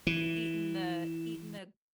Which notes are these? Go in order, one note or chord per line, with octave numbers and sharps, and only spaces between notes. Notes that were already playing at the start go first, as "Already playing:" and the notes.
E3